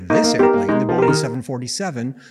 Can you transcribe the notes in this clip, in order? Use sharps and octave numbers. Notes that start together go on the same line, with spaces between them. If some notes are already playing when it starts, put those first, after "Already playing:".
A#3 D#4
A#3
B3 G4 A#4
A#3
G#3 D#4
F3
G4 A#4
D#3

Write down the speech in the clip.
this airplane, the Boeing 747,